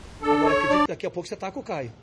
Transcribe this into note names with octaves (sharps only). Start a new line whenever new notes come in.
D4 A4
C#5
D4 D5